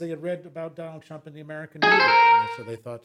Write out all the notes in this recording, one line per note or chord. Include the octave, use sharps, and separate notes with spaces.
G#4
A4
C5
A#4